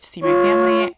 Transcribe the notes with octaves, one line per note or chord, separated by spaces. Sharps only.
F4 C#5